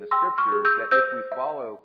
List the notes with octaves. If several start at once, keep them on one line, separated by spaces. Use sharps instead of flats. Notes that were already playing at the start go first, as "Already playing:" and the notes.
Already playing: G#4
G5 C6 E6
C#6 F6
G#4
E6 G6
C5 E6 G6
E5